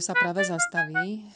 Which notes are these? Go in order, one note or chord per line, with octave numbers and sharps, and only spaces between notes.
B4
D5
F5
G#5
F#5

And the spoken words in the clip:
sa práve zastaví,